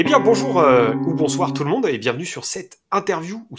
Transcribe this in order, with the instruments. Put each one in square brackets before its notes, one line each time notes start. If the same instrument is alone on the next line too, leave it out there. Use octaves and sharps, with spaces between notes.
[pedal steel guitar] C#3 C4 C#4 G4 B5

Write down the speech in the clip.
Eh bien, bonjour euh, ou bonsoir tout le monde et bienvenue sur cette interview où